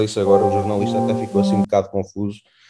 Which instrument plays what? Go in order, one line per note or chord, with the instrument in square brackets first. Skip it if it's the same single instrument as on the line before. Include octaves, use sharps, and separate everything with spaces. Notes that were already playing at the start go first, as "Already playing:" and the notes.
[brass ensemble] G2 [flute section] G4 C5 G5
[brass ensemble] A#2 [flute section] G4 C5 G5
[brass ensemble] G3 [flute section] G4 C5 G5